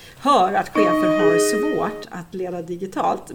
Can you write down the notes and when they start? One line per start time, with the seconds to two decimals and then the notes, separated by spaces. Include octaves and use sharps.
0.76 D#4 D#5
1.19 G#4